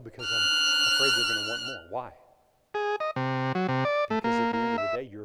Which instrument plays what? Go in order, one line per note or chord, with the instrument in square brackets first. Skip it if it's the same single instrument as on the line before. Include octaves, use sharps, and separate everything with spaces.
[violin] F6 F#6
[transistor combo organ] G#4
D#5
C3
F#3
C3
D5
A3
A#3
A#3
E5